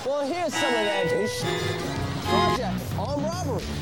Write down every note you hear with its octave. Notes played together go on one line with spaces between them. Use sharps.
E4 F#5 G#5 A#5
B4
E3 F4 F#4 G#4 A6
C#3
F3 A3 F4 F#4 G#4 C6